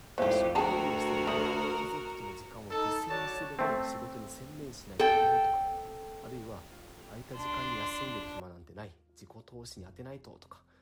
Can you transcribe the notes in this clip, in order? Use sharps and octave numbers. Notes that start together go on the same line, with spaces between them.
F2 G#2 E3 A3 G4 C5 D5 F5
D2 F#4 G#4 A#4 G5 A5 A#5
A3 D#6 F#7
D#4 A4
F#4 C#5 D5 A5
A3 C4
A4 G5
D4 C6